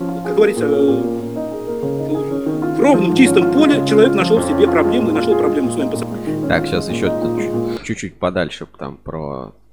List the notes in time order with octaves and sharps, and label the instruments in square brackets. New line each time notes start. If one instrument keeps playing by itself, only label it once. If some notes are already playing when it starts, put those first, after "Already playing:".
Already playing: [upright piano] F3 C#4
F4
G#4
A#3
A#2
C#4
A#2
A#3
A#2
D#4
G#4
A#3
C#3
D#4
G#4
C#4
D#3
F4
D#3
F3
G#2
C#4
F4
G#3
C#3
C#4
F4
F3
F2
C#4
F4
G#3
A#2
F4
G#4
G#3
A#2
D#4
A#2
G#3
D#3
C#4
F4
G#3
A#2
D#4
A#2
G#3
A#2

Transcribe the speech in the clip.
как говорится, э, в ровном, чистом поле человек нашел себе проблему и нашел проблему своим пассажирам. Так, сейчас еще чуть-чуть подальше там про